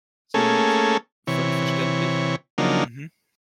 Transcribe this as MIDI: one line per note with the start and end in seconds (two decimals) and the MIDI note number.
0.34 0.97 57
0.34 0.97 58
0.34 0.97 61
0.34 0.97 68
0.34 0.97 69
1.27 2.36 48
1.27 2.36 52
1.27 2.36 73
2.58 2.84 49
2.58 2.84 53
2.58 2.84 54
2.58 2.84 58
2.58 2.84 62
2.58 2.84 63